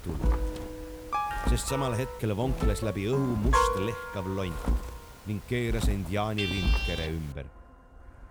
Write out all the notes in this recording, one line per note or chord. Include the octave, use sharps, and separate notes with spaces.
D#4 B4
G#5 D6
F6 G6 A#6
B4 A#5 E6
E3
A4
C#5
F#2
A#4 B4 C6 C#6 G#6
G4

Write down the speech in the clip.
tulnud, sest samal hetkel vonkles läbi õhu must lehkav lont ning keeras end Jaani rindkere ümber.